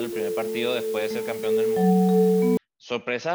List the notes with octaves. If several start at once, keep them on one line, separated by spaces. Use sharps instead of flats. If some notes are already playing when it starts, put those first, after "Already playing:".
Already playing: F4
A4
A3
A4
A3
A4
F#3
A4
B3